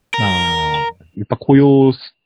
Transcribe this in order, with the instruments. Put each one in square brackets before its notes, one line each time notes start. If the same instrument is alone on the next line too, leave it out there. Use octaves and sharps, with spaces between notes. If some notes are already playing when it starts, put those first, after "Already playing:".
[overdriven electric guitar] A#4